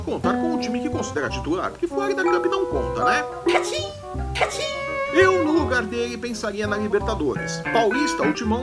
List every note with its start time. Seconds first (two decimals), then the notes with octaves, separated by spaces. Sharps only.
0.24 B3
1.91 C#4
2.24 F4 B4 G#5 E6
3.01 F#5 D#6
3.46 F4 G4
4.53 C#5
5.49 F#4
7.36 E3 C#5
7.65 D3 D4 F4 C5 C#5
7.91 E4 B4
8.21 F3 G3 A3 B3
8.35 G4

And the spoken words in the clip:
contar com o time que considera titular, porque Florida Cup não conta, né? Eu, no lugar dele, pensaria na Libertadores. Paulista, o Timão